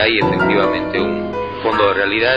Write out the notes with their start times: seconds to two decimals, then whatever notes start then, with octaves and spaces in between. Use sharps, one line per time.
0.21 E1 E3 F#3 C#4 A5 B5
0.39 C#2 F#3 E4 E5 A#5 F6
0.61 D#4 B4 D5 C#6
0.95 G#3 F4
1.33 B4
1.72 A#5 D6 E6 G6 G#6